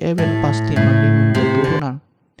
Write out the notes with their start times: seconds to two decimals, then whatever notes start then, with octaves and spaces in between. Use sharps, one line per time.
0.18 A2
0.76 A2
1.35 C3
1.64 D3